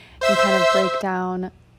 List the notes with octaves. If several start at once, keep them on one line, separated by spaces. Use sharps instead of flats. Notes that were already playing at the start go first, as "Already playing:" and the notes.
C5 E5 E6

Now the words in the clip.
and kind of break down